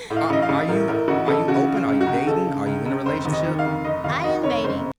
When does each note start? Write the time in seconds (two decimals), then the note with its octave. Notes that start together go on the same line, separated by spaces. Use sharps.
0.10 A2
0.16 F5
0.30 A1 D#5
0.42 F5
0.49 A1
0.68 A2 A#4
0.88 A2 A#4
1.08 A1 F#4
1.28 A1 A4
1.48 C#3 F#4
1.68 C#3
1.74 F4
1.88 C#2
2.01 F#4
2.06 C#2
2.27 C#3 A4
2.46 C#3
2.66 C#2
2.85 C#2
3.06 F1 C5
3.25 D#2
3.32 D#5
3.45 D#3
3.59 F5
3.65 F1
3.84 F1 D#5
4.04 D#2 F5
4.23 D#3 D#5
4.43 F1 C#5
4.64 F#1 C5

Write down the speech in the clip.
are, are you are you open? Are you dating? Are you in a relationship? I am dating.